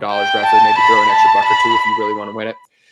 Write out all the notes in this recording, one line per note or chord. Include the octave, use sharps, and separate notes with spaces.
G5
A5
B5
A5
B5